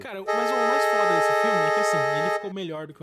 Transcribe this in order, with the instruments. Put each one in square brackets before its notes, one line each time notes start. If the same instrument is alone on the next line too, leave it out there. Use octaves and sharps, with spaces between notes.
[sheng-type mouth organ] G#4 A4 D#5